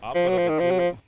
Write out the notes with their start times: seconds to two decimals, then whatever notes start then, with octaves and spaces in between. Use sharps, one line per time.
0.15 F3
0.28 F#3
0.38 F3
0.49 D#3
0.60 F3
0.71 F#3
0.79 F3